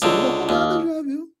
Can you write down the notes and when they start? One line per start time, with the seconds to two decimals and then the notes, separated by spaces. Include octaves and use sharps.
0.02 C#2 D3
0.49 D#2